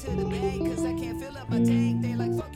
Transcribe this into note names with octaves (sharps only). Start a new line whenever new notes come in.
D#2 C#3 F#3 G#4
G4
G#4
G4
E4
E4
A#2 F3 A#3
F4